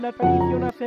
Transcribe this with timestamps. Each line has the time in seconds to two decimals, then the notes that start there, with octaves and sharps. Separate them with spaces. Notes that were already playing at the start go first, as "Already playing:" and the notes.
0.22 F2 C#3 F#3 F#5
0.40 A#5